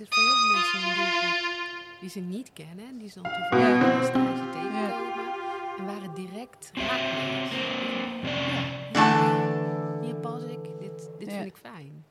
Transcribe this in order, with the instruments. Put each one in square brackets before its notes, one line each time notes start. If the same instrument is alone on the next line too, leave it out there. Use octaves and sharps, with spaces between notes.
[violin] D#6
F4
[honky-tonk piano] F5
B2
C4
[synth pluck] C4 [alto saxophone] F4 [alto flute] G4
[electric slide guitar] C4 F#4 G4 E5
A#3 C4
F2 C3 E3 C#4 D5
[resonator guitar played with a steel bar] D3 E3 A3 A5